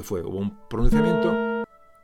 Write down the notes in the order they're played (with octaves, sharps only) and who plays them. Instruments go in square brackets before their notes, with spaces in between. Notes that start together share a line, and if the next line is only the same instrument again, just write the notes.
[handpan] A3 [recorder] A#4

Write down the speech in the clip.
fue. Hubo un pronunciamiento,